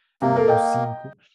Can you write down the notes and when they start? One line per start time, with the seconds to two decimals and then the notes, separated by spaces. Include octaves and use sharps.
0.22 C3 A#3
0.36 A4 A#4 F5
0.48 D#5 G5